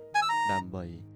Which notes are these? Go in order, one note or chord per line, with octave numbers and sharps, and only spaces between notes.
G#5
E6
A#5